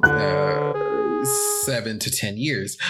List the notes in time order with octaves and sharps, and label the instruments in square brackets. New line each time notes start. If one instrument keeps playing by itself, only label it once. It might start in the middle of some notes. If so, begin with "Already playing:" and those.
[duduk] D3 [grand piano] F#6
[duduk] G#4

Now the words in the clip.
uh, seven to ten years.